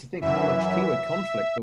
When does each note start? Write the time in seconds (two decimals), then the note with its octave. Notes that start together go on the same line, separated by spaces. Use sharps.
0.21 F#2 E3 E5
0.63 E5
1.06 E5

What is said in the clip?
to think how much keyword conflict there